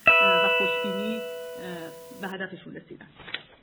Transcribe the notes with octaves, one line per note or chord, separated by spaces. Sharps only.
B4 E5